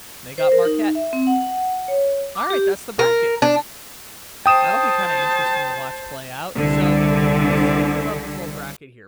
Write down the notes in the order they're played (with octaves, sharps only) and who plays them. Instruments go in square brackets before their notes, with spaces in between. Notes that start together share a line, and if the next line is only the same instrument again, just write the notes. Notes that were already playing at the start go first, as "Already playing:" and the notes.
[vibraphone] C5
A#4
D#4
E5
C4
F#5
F#5
C#5
D6
G4
[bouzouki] A#4
D4
[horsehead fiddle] C5 A5 [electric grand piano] G5 D#6 E7
[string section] C2 D3